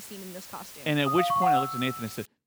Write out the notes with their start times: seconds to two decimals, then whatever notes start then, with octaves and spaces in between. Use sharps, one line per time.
1.06 D#6
1.18 F5
1.30 C#6
1.42 F#5
1.54 E6